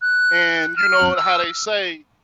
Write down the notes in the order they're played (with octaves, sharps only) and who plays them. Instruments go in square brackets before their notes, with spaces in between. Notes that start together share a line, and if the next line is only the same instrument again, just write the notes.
[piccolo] F#6
F6
E6